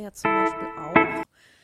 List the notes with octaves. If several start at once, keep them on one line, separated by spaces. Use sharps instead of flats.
E4 A4
E4 A4